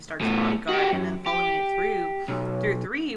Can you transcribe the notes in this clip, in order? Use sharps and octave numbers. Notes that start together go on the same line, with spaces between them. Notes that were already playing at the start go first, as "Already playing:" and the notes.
A2 B3
F#4 G4
F#2
G4
B1